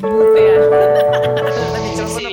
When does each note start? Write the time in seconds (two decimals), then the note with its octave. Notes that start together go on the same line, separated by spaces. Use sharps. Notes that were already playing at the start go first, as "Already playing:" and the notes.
0.03 A3 A4 C#5
0.20 A3 C#5 E5
0.37 B2 C#5 E5
0.53 B2 B4 D5
0.71 A3 D5 F#5
0.89 A3
1.08 B2
1.24 B2
1.41 B2 C#5 E5
1.59 E2
1.76 A3
1.94 E2